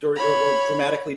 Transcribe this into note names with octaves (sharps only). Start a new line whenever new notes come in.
C#5 B5